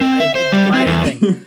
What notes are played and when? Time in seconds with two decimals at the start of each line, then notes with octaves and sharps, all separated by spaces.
0.01 C4
0.20 E5
0.35 C5
0.52 G3
0.74 C4
0.87 E2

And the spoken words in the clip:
It, it, it could right. be anything.